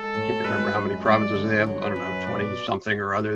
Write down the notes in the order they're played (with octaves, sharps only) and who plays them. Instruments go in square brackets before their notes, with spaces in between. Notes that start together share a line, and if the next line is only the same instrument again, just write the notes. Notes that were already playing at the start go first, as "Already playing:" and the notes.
Already playing: [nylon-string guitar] G#3 [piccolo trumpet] A4
[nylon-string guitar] A2
[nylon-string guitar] G#3 [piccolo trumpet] B4
[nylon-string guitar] F#2
[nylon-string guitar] G#3 [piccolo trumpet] D5
[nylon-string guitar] D3
F#3
[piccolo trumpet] B4
[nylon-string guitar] F#2
[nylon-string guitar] B2 [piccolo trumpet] D5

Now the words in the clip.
I can't remember how many provinces they have. I don't know, 20 something or other.